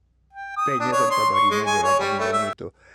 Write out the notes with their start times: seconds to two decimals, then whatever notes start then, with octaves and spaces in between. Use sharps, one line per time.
0.33 G5
0.57 D#6
0.80 D4
0.92 C#5
1.11 C6
1.34 C#6
1.51 G#3
1.66 G#5
1.84 C#5
1.99 G3
2.20 A3
2.33 E5